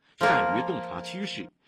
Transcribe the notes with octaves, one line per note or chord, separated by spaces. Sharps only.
F3 A#3